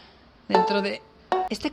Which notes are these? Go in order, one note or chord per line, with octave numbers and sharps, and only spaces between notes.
A4
F#4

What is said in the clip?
dentro de este